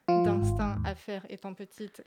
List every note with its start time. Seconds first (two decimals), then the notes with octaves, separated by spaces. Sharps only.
0.08 F3 F4
0.25 G#2
0.42 G#1
0.60 G#2
0.77 D#2